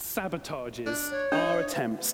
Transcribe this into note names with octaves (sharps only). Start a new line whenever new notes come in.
D4
C#5
D4 D#4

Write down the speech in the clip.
sabotages our attempts